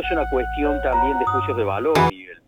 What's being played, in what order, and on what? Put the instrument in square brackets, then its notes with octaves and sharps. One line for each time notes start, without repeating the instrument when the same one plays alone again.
[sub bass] A1 [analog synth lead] F#5
[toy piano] C#5
F4 A#5
[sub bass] G2 [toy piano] D#6
[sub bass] F2 [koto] E3 [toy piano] F#4 G#4 B5 [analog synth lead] F#5